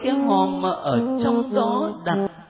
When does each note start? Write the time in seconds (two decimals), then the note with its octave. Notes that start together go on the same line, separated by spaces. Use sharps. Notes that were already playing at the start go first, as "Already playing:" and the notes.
0.07 C#4
0.93 A#3
1.06 C4
1.19 A#3
1.50 G#3
2.09 G3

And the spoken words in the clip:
cái hòm mà ở trong đó đặt